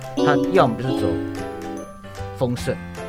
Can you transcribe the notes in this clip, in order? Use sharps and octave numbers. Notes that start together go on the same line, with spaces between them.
C#4 D4 F#4 B4
C#4 E4 G#4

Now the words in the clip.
他要么就是走丰盛，